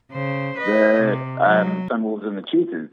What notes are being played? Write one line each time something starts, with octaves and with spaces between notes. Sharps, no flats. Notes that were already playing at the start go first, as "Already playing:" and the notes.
C#3 C5
B4 D#5
C3
F#3